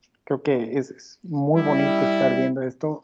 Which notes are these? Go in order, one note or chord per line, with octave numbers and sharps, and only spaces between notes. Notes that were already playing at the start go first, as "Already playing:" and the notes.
G3 E4